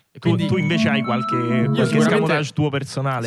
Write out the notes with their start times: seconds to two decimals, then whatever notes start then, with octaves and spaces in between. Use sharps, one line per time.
0.24 A#2
0.39 G3
0.54 C#7
0.73 A3
0.89 A3
1.04 E6
1.32 E4
1.50 A3
1.62 C#3
1.78 A#4
1.91 A3
2.08 G#4